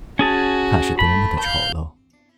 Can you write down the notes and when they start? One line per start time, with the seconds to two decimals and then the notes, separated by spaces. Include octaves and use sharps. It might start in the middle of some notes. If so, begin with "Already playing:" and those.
0.19 C#4 F#4 G#4 A5
0.99 A3 B5
1.40 F5 G6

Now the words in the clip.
他是多么的丑陋！